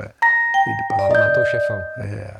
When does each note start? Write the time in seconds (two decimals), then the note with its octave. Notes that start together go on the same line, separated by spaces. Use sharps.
0.22 A#5 A#6
0.54 G5
0.99 D5
1.11 D#5 G6